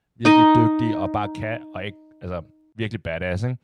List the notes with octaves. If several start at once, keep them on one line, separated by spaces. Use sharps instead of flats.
D#4 D#5